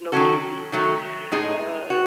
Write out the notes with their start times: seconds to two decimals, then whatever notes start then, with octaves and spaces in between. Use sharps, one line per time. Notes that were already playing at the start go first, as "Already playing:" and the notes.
0.12 D#3 F#3 C#4 F#4 A4
0.72 D#3 F#3 A3
1.32 A2 G#3 D#4 G#4
1.90 F#4